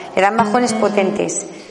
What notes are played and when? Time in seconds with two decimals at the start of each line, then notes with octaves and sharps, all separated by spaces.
0.40 G#3
0.54 B3
0.69 A3
0.84 G#3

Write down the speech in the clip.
Le dan bajones potentes.